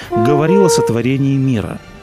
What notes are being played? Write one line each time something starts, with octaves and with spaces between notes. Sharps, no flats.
F4
A#4